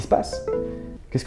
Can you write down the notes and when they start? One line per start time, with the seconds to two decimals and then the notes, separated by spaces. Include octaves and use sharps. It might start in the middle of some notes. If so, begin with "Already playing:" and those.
Already playing: D2 C3
0.33 C5
0.48 A4
0.53 A2 E3 B3 B4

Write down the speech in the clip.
se passe? Qu'est-ce